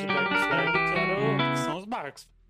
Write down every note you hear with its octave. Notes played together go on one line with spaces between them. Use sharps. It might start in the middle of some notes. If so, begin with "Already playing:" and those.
Already playing: G3
F#3 G4
A#4
G4
D4 A#4
G4
E3 A#4
G4
A#4
E3 G4
G3 F#4
C#3
B3 E4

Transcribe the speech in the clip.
de Black Flag, que, era o, que são os barcos.